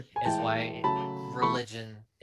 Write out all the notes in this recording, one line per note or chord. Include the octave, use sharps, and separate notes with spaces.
G#5
A2 E3 G#3 G5 A5
C#3 F#3 A3 A5 B5
E3 A3 B5 C#6